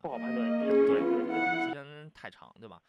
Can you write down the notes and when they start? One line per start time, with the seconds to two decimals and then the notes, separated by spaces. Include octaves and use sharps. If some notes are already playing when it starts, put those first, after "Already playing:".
0.12 A#3 D#5
0.63 C#4 G#4
0.97 B3 F4
1.27 E4 F#5